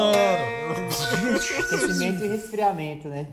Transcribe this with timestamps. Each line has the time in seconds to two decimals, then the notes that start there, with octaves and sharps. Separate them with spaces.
0.13 A#3
1.01 F#6